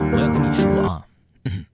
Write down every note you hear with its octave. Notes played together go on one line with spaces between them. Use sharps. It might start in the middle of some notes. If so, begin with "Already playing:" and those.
Already playing: D#2 D3 G3
A#3
D3
G3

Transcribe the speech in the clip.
我想跟你说啊，